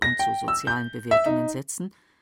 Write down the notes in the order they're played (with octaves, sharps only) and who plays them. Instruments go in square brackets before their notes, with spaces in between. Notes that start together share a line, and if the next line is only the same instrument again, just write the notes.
[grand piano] A#6
G5
E6
G6
E5
D#4